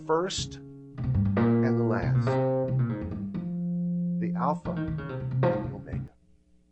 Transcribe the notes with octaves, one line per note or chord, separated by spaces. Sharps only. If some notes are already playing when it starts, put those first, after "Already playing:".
Already playing: D#3
C#3
C#3
C3
G2
G2
A#2
C3
A#2
C3
C3
A#2
G#2
F2
G2
F3
F3
D#3
D#3
C#3
C3
C3
C3
F3
D#3
C#3
C#3